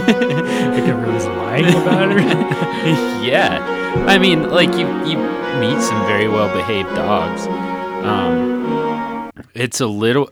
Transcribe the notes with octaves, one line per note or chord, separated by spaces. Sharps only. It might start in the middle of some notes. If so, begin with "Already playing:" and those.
Already playing: F#3 B3 B4
F3 G#3 B3 G#4
F4
F3 A#3 C#4 F#4
D#3 A#3 C#4 F#4
F4
F#3 A#3 C#4 F#4
A#4
F3 B3
F#3 C#4
A#4
F3 G#3 B3 F#4
F#4
F#3 A#3 C#4 F4
D#4
F3 A#3 C#4 D#4
B4
F3 A#3 C#4 C#5
F#3 C#4 C#5
F3 G#3 C#4 B4
A#4
F#3 C#4 A#4
F#3 B3
D#3 A#3 C#4 A#4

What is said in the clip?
like everyone's lying about it. yeah, I mean, like you you meet some very well behaved dogs. Um, it's a little.